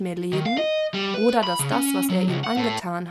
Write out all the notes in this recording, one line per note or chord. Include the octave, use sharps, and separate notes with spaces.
D#3
F5
D#5
G3
B4
B5
C#3
C#4
F#3
C#2
F#5
A2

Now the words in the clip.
mehr leben oder dass das, was er ihnen angetan